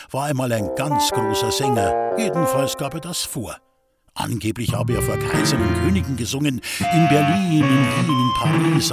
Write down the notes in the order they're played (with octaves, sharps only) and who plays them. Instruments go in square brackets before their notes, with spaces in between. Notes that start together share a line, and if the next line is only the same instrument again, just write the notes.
[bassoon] C2
D4
G3
G#4
A#2
F#2
C4
[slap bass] A#2 D#3 F3
[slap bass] B1 A#2 F3 [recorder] G4
[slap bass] A2 D3
[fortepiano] A2 D#3 [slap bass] D3 F3
[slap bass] F2 A#2 [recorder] F4
[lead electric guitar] G2 F5
B2 C#5
C6
D#3 E3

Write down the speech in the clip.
war einmal ein ganz großer Sänger, Jedenfalls gab er das vor. Angeblich habe er vor Kaisern und Königen gesungen, in Berlin, in Wien, in Paris,